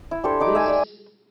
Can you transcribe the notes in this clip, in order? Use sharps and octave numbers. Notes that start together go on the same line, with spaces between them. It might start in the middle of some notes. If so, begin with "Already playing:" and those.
E4
D4 G4 A4 C5
D4 D#4 D6
E5 G#5
D5